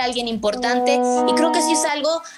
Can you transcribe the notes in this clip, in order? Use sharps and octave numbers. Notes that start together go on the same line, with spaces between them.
B3
D#4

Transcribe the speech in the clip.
alguien importante y creo que sí es algo